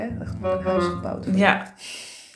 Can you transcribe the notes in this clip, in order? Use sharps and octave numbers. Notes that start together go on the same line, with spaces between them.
F2 A2
F2 A2
F#2 F#3
F2
F#3
F#2 F3
F2 A2